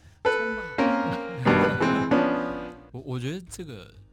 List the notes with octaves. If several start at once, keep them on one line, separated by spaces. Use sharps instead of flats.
A4 B4
A#3 C4 C#4 A#4
G2 B2 D#3 B3
B4
E3 G#3 C4
F3 B3 C#4 D4